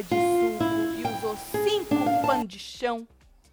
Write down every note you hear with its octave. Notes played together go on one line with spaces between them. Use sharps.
F4
E4
G5
G#4
D4
F5
A5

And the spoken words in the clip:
de suco e usou cinco panos de chão.